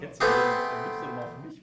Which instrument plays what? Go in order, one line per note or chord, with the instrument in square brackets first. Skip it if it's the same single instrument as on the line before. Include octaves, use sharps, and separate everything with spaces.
[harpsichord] A3 B3 C4 G4 G#4